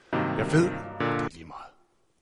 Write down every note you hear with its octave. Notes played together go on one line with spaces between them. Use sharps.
G2 C3 D#3 F#3 A#3 D#4
A#2 D3